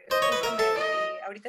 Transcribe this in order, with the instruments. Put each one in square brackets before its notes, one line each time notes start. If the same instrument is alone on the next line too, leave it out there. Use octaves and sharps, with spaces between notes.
[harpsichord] C5 [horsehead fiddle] D#5
[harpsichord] C#5
B4
[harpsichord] A#4 [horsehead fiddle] E5
[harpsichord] A4
[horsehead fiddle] D#5